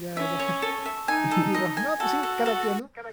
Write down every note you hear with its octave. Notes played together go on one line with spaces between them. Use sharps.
C#4 E5
C#5
A4
E5
D#4 G#5
A4
D#5
G#5
F#4 A4
A4
A4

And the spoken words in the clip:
ya, ya, digo, no, pues sí, cada quien, ¿no?